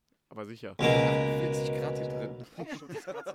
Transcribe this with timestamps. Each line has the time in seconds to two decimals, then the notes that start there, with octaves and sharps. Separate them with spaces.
0.79 C#2 B2 A#3